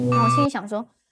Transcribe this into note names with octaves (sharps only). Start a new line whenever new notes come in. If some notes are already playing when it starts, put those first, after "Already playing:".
Already playing: B2
D6